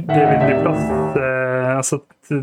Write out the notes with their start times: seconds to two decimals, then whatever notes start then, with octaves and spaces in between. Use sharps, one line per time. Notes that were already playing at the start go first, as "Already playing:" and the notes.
0.09 D#3 E5 F#5
0.25 D2 D#5 F5
0.41 C3 D5 E5
0.57 D#3
0.73 D2
0.89 D#2